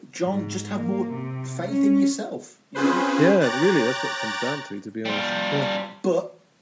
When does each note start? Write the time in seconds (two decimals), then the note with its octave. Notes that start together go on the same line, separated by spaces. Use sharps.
0.23 G#2
0.73 A#3
1.13 C3
1.65 C#4
2.75 C4 C#4 F4 G#4 B4 C5
3.41 C#5 G5 A#5 D6 F#6 A6
5.05 G3 F4